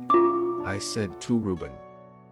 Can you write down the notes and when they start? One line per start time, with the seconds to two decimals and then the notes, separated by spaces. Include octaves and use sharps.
0.10 F4 D6